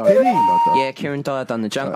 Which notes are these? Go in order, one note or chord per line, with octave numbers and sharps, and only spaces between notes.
D5
C5
F#5
A#5